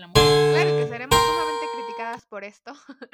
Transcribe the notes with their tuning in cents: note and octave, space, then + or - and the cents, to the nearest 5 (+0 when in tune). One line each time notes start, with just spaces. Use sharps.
D3 +0 G#5 +0 C6 +0
A#4 +0 G5 +0 C6 +0